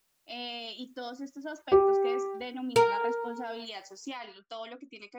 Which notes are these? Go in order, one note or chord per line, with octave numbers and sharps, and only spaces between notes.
G4
A#4